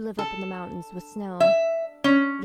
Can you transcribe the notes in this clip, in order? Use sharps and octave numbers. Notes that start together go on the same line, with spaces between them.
A4
E5
C#4